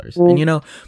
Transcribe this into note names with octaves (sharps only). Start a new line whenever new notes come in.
F3